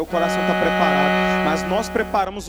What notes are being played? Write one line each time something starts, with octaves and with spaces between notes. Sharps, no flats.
F#3 D#5 G#5 F#6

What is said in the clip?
o coração está preparado. Mas nós preparamos